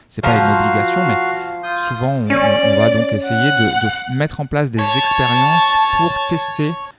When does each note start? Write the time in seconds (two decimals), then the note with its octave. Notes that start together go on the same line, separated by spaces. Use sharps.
0.23 F3 F#4 F5 A#5
1.63 F4 D#6 G6
2.30 C#4 D5
3.26 F#5
4.79 C#5 A5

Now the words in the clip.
pas une obligation, mais souvent on, va donc essayer de, mettre en place des expériences pour tester